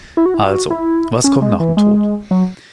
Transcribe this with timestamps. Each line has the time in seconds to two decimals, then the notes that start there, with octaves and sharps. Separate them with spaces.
0.17 E4
0.26 F#4
0.34 E4
0.43 F#4
0.70 E4
1.24 C#4
1.42 G#3
1.60 E3
1.77 G#3
2.31 F#3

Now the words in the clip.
Also, was kommt nach dem Tod?